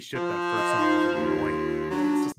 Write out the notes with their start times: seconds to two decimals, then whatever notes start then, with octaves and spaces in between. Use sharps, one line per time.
0.15 F3
0.57 D#5
0.77 D#4
1.14 D#2 F4
1.90 F#3 D4